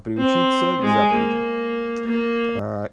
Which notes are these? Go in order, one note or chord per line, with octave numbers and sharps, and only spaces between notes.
C4
G#3
A#3
A#3